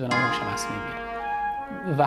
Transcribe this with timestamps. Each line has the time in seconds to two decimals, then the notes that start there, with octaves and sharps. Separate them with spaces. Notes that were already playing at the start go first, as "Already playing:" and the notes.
0.11 A#3 F4 G#4
1.18 G#5
1.57 C#4